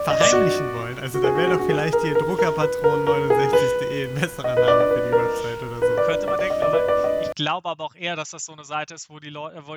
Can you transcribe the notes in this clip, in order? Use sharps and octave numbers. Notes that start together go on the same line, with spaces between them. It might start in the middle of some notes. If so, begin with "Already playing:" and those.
Already playing: D5
D#5
D5
F#4
F#4
G#4
F#4
F#4
F#4
G#4
A#4
A#4
A#4
B4
A#4
A#4
G#4
B4
D#5
B4
D5
D5
B4
A#4
B4
D5
D5
D5
D5
D#5
D5
B4
D5
D#5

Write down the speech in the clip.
verheimlichen wollen. Also da wäre doch vielleicht hier Druckerpatron69.de ein besserer Name für die Website oder so. Könnte man denken, aber ich glaube aber auch eher, dass das so eine Seite ist, wo die Leute, wo